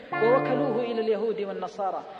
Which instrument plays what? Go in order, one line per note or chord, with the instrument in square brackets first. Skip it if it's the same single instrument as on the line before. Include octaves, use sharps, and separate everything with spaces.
[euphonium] D3 [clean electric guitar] F4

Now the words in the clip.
ووكلوه إلى اليهود والنصارى.